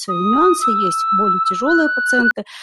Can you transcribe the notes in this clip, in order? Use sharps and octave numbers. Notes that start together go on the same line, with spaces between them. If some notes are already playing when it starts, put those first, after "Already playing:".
D#6
E6
F#6